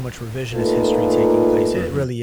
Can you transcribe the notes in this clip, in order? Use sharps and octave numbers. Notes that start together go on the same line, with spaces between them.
A#2 A3 D#4 F4 A4 B4